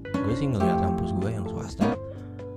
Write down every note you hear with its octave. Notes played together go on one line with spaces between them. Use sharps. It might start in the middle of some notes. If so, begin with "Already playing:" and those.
C#4 D4
F2 A3 G4
A#3 B3 C#4 D#4 A#4 B4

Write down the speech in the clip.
gue sih ngelihat kampus gue yang swasta